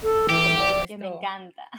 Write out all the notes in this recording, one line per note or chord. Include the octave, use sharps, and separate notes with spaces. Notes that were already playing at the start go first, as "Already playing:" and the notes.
A4
E3 G4
D5